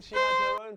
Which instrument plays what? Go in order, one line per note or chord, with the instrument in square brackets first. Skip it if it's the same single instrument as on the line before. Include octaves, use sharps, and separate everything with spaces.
[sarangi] C5